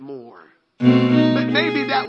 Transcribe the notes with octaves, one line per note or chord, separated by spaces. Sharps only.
B2 A3 C4
D#4
G#4